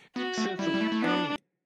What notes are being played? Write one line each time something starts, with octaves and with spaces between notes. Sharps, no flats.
B3 F#4
A3
G3 E4
G3
A3
A3
B3 D4